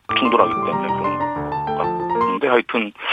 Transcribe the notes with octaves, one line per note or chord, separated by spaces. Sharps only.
A2 D6
D4 C6
A2 D6
D6
G3
C6
G3 A#5
F1 A#5
D4 C6
D4 A#5
D2
D2 A5
A3 G5
F3 A5
F3 A5
A#5
A#3
C6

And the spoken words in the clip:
충돌하기 때문에 그런 거 같은데 하여튼